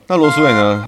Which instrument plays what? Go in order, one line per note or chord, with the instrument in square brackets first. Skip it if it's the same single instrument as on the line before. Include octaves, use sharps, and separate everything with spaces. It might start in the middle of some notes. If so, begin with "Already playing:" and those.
[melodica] F5 C6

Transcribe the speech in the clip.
那罗淑蕾呢？